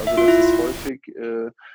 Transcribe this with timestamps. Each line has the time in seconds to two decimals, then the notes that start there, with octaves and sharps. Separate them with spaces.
0.07 E5
0.17 F4
0.28 E4